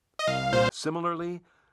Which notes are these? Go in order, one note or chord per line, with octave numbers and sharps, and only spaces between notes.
D#5
C2 F5
A#2 C5